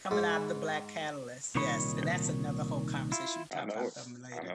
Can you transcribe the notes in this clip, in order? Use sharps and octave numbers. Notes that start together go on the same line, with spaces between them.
G#2
C2 A#2 D#3 D#4 C#5 B5
E4 F4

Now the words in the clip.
Coming out of the black catalyst. Yes. yes. And that's another whole conversation. We talk about them later.